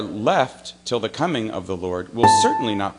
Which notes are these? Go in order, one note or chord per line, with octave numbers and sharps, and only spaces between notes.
A5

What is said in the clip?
left till the coming of the Lord, will certainly not